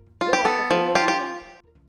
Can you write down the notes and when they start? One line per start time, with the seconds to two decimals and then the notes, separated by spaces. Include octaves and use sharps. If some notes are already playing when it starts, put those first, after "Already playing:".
0.21 F4
0.33 G4
0.45 B3 A4
0.71 F3
0.95 F4 G4
1.08 G4